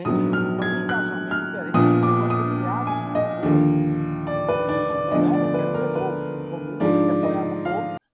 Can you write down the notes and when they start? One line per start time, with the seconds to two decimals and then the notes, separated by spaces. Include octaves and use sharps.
0.05 A#1 G#2 F#3 B3 D#6
0.33 F6
0.62 G#6
0.89 F#6
1.31 F6
1.74 A#1 A#2 F3 B3 D#6
2.03 D6
2.30 D#6
2.87 G#5
3.15 D#5
3.43 D#2 D3 F3
4.27 D5
4.48 B4
4.69 D5
4.90 D5
5.11 D2 D3 F3 B3 D4 D#5
5.33 D5
5.44 D5
5.54 B4
5.74 A#4
5.95 B4
6.80 G#2 F3 G#3 D4 D5
7.23 D#5
7.65 F5